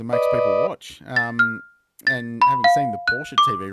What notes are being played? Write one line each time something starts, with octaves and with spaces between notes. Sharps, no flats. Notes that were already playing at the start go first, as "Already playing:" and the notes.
B4 D5 D#5
A6
F6
A6
B5
F5
F#6
D6